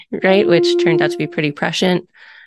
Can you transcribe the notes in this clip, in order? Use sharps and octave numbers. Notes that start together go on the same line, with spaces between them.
F4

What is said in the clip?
right? Which turned out to be pretty prescient.